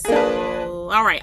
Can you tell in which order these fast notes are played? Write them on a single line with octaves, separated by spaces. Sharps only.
G#4 A#3 D4 B4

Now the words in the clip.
So, all right.